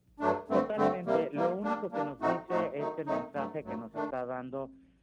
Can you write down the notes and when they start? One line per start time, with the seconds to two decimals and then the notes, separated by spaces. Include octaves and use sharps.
0.20 G2 F#3 A3 D4
0.48 G2 D3 A3 C4
0.76 G2 D3 A3 C4
1.06 C3 G3 A#3
1.35 C3 G3 A#3
1.63 G3 A#3 D4
1.92 G3 A#3 D4
2.20 A2 A3 C4 D#4 F#4
2.50 A2 A3 C4 D#4 F#4
2.78 D#3 F#3 A3 D#4
3.06 D#3 F#3 A3 D#4
3.35 G2 F#3 A3
3.64 G2 F#3 A3
3.93 D#3 A3 D4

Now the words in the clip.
Totalmente. Lo único que nos dice este mensaje que nos está dando